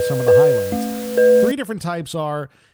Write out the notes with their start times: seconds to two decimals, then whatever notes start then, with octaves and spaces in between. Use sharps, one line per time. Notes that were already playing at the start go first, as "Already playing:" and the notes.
Already playing: B4
0.28 B4
0.72 A3
1.17 B4